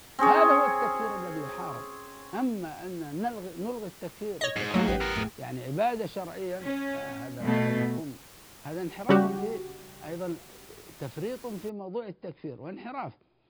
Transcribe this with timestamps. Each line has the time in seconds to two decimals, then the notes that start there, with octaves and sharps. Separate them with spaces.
0.19 C4 C#4 G#4 C#5
4.41 C#5 D#5
4.56 G#2 G#4
4.74 F#3 A3 A#3 F#4
4.88 A1 G4 B4 F#5
5.01 B3 A#4
5.16 A2 G#4
6.61 C#4
7.42 B2 A3
9.09 C#3 G3 F#4 G4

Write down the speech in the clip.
هذا هو التكفير الذي يحارب. أما أن نلغي, نلغي التكفير والتكفير يعني عبادة شرعية آه هذا هذا مفهوم هذا انحراف في أيضا تفريط في موضوع التكفير وانحراف.